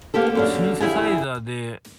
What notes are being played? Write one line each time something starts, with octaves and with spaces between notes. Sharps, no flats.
A#3 B3 G4 A4
F#2 D3 D4
E2 E4 G4 G#4 G#5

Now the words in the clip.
シンセサイザーで